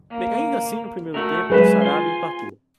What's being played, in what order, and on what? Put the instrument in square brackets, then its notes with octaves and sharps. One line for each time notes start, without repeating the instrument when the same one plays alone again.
[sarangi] A#3
[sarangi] A3 [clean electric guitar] F#4 A#4
[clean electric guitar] F#3 G#3 E5 [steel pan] G#4 B4 [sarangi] G#5
[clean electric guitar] F4 C5